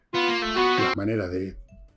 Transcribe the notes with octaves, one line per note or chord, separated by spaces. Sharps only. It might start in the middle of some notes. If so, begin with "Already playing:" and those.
B3 F4
A#3
A3
B3 F#4
C4